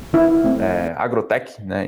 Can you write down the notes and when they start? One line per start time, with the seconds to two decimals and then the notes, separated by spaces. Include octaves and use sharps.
0.13 D#3 E4
0.44 A3 C4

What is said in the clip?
é, agrotech, né?